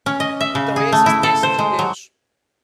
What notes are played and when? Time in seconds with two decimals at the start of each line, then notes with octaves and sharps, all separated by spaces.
0.06 C#4
0.20 D#5
0.41 E5
0.55 C#3
0.76 G#4
0.92 A3
1.06 E4
1.23 A4
1.43 C5
1.59 G#3
1.79 F#3